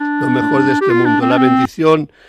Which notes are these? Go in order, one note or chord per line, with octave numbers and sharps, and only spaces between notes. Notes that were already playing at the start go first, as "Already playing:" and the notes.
Already playing: D4
G4
F4
D4
C4
D4
C4